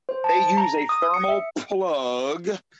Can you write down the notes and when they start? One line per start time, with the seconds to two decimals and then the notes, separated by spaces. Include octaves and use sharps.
0.09 C5
0.24 A5
0.57 A#5
0.89 D#6
1.14 C#7
1.28 E5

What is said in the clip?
they use a thermal plug